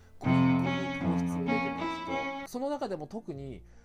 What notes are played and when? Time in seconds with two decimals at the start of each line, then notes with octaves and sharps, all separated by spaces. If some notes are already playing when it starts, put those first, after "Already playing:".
0.23 F2 C3
0.63 C#4
1.00 F2
1.47 A#3 C#4
1.78 E4
2.09 C#4